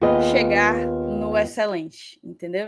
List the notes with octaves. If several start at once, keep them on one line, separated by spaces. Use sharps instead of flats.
D#2 B3 F4 G#4 B4 D#5